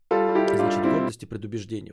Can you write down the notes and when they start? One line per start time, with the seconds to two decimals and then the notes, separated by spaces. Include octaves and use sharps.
0.11 G3 F4 A4
0.29 G3
0.35 E4 G4
0.47 G3
0.59 D4 F4
0.66 G3
0.83 G3 C4 E4